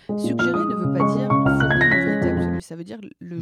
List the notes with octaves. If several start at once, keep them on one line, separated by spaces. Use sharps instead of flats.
G#3
A#2
F3 F6
G#3 D#6
G#3
C#3
G#3 C#6
G#3
C#3 C#6
C#2 F6
C#3 F#6
G#6
F3 A#6
C#4 B6
G#3
F2
F3